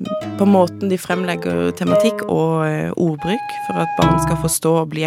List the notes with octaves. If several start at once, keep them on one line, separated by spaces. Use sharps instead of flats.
D#5
G#2 E4
C4 A4
F2
G#3 A#4 D#5
G#5
C2 D#3 E4